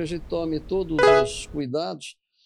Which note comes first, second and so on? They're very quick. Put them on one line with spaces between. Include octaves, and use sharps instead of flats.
B4 G#4 E5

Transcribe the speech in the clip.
a gente tome todos os cuidados